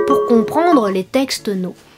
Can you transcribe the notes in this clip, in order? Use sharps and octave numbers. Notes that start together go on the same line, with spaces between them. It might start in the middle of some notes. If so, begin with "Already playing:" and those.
Already playing: F4 G#4 C#5
C#6
C#6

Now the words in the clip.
pour comprendre les textes no.